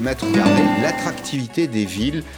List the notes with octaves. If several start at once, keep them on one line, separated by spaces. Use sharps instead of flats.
E4
G#3
D4
C4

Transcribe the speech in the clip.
mètres carrés, l'attractivité des villes.